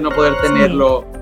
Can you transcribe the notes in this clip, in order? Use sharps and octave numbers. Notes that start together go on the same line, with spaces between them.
C5 C#5 A#5 C#6 F6 F#6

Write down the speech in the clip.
no poder tenerlo.